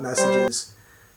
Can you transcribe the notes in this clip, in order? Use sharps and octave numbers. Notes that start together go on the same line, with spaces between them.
G3 C5